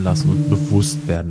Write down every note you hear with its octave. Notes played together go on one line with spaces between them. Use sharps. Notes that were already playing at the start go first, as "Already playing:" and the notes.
D#3
D3
D4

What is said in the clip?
lassen und bewusst werden